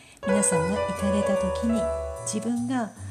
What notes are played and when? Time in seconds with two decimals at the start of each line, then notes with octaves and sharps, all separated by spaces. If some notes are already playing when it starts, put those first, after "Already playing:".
0.23 C#5
0.29 B4
0.52 B4
0.76 D5
0.99 C#5
1.17 D5
1.23 C#5
1.69 E5